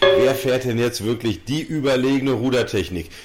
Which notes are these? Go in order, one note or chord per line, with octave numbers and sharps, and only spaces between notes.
F#4 G4 C#5 D5